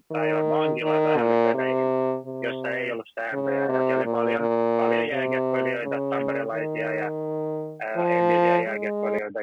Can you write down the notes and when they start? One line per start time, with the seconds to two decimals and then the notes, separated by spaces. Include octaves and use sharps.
0.11 D#3
0.83 D#3
1.18 A#2
1.54 C3
2.26 C3
3.32 C#3
3.69 C3
4.04 A#2
4.39 A#2
5.11 C3
5.83 C#3
6.54 D#3
7.96 F3
8.68 G#3